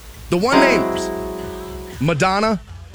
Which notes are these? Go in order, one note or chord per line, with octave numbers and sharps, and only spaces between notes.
F#3 G#3 C4 E4